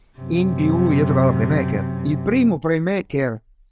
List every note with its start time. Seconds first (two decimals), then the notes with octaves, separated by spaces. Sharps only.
0.18 F#2 C3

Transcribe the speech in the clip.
in più io giocavo da playmaker il primo playmaker